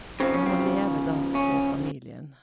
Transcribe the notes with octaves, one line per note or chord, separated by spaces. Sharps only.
C#3 F3 C4
C#4
C4
C#4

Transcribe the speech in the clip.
og, må leve da på familien.